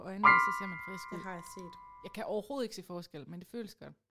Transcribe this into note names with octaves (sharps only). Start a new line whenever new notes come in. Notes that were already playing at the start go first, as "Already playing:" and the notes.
B5 C6 D6 F6 B6 C7